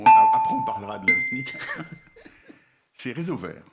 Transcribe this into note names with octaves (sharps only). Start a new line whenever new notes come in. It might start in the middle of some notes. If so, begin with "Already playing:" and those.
A5
C7